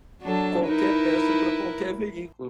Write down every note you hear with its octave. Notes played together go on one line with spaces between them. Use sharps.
F#3 D4 A4
D#4 E4 A#4 B4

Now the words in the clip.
qualquer peça para qualquer veículo.